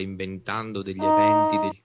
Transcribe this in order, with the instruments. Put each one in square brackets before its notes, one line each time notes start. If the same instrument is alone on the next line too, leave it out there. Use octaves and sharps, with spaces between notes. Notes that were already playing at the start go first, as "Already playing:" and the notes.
[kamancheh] D#4